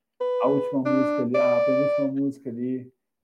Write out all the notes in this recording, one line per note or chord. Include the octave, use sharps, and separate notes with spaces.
B4
D4
D5